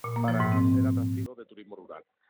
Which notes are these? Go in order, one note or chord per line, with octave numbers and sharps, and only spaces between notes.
A#2
A#3
F3
G#2
C4